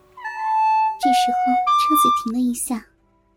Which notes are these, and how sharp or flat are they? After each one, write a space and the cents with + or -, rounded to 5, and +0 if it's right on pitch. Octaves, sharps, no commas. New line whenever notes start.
A5 -10
F#5 -20
D6 +15